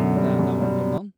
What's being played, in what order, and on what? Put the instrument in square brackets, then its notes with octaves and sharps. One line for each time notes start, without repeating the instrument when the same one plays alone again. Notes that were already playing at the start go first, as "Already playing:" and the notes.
Already playing: [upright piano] F#2 D3 [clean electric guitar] B2
[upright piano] G3
F#2
G3